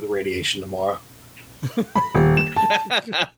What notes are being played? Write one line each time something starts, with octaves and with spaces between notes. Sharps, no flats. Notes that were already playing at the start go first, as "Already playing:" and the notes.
B5
D#1
E7
A5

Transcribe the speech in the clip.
the radiation tomorrow not